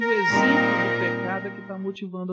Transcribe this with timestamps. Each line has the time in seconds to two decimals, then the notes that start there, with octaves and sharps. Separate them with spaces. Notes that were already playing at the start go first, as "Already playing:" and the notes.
Already playing: A#4
0.28 A#2 G3 C4 D#4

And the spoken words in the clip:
o exemplo do pecado é que está motivando